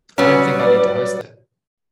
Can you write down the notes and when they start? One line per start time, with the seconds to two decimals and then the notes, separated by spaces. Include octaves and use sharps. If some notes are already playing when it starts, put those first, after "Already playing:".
0.18 F#3 G3 C#4 B4
0.59 D5